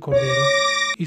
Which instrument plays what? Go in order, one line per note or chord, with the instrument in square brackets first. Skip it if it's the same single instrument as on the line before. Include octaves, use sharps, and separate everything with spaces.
[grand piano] C#5 [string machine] D6 A#6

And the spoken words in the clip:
Cordero, y